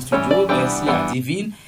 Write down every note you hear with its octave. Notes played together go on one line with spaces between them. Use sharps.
E3 G3 C#4 C#5
D5
E3 G3 B3 D4 G4
E3 G3 B3 D4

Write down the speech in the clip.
studio. Merci à Divine,